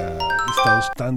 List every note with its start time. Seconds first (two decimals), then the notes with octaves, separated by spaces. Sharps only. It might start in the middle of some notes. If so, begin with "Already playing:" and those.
Already playing: G4 D5 F5
0.20 A#5
0.30 G6
0.39 E6
0.48 C6
0.57 C5 G5 D6
0.67 G6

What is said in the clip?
a estados tan